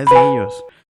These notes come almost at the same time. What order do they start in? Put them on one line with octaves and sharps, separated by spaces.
B5 B4 G#5